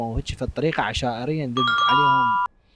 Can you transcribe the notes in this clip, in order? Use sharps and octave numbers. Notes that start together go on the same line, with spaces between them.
D6
F6
D6
B5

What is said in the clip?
أو هيك في الطريقة عشائريا نذب عليهم.